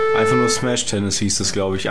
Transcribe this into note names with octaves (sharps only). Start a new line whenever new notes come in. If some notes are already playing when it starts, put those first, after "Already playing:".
Already playing: A4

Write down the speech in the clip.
Einfach nur Smash Tennis hieß es, glaube ich.